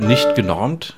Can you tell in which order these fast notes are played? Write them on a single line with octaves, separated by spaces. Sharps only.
G3 A4 D4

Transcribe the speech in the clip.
nicht genormt.